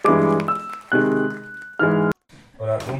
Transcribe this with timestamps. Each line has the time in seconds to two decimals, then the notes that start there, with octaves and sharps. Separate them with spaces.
0.04 G2 E3 G#3 D6
0.48 E6
0.92 C3 D#3 G#3 F#6
1.79 G#2 E3 G#3 F6